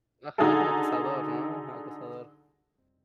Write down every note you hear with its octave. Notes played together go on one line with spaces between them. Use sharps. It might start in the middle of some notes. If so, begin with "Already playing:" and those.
D3 D#4 F#4 G#4 A4